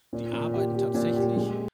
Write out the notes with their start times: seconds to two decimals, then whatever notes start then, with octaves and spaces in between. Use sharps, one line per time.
0.13 A#2
0.33 A#2
0.54 G4
0.75 G4
0.94 A#2
1.16 G4
1.36 G#3